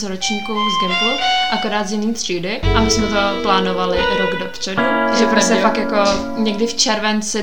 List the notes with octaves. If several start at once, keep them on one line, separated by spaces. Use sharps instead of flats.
G5
C6
F5
F#5
F#1 E4 G#4 A4 F#5
B3 B4
A#4
C4 B4 A#5
A#3 C#4 E4